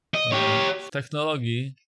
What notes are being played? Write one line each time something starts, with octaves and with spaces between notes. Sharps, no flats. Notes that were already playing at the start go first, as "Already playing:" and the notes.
D#5
G4 C#5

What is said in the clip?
E, w technologii